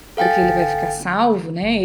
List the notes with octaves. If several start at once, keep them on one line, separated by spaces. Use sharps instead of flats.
A4 F5 G5 G#5 A6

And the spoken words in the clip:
porque ele vai ficar salvo, né?